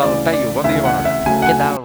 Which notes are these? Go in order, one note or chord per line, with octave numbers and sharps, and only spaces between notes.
D2 C#3 E3 D5
D5
D2 C#3 E3 E5
F#5
E5
D2 C#3 F#3 A3 G#5
F#5
G#5
G#5